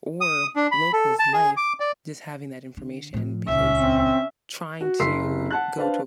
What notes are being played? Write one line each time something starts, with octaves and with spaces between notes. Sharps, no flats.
D#6
D4
B5
A4
A5
G#4
D6
D5
D3
A2 F3
D#1 C#2 C#4 E5
C4
F#4
F#1 C6 E6 B6 C7
F#5 A5 F#6
D4 B4 C5 F5 A5